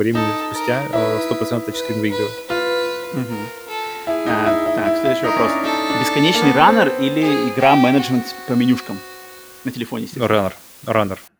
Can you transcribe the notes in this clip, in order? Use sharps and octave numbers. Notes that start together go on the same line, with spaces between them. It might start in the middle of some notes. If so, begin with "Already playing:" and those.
D#4 A4
A#4
E4 B4
B4
B4
F4 B4
A#4
A4
E4 G#4
D#4
E4
E4
E4
E4
D#4 A#4
C#4
D4
D#4 A4
D4
A#3
B3
C4
G#4
G4
F#4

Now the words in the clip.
времени спустя, 100% тачскрин выигрывает. А, так, следующий вопрос. Бесконечный раннер или игра менеджмент по менюшкам? На телефоне, естественно. Раннер. Раннер.